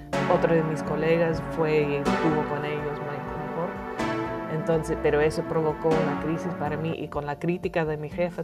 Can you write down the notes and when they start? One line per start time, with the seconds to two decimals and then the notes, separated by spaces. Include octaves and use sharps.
0.13 C#3 F#3 A3 C#4
2.05 B2 G3 B3 F#4 A4
3.98 B2 A3 E4 A4
5.91 A2 F#3 C#4